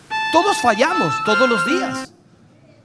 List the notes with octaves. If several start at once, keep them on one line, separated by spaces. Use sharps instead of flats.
A5
A5 E6
C5 F6
C4